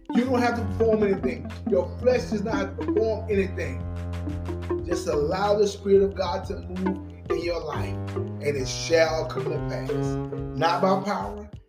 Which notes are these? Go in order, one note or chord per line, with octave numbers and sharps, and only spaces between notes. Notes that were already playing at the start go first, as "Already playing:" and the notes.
D4
B3 C#4
G2
C4 D4
F#2
E2 A3
A3
G#3 A#3
C4
F2 A3 B3
A3
F2 A3 B3
A3
E2 G#3 A#3
A3
F2 C#4 D#4
D#4
E4
D#4 F4
D4 E4
D#4 F4
D#4 F4
E4 F#4
E2 D#4 F4
F2
D4 E4
F4 G4
G2 F#4 G#4
G#2 F4 G4
B2
G4
C3 F#4 G#4
C#3 A4 B4
C#3 G#4 A#4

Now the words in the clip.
You don't have to perform anything. Your flesh does not have to perform anything. Just allow the Spirit of God to move in your life and it shall come to pass. Not by power,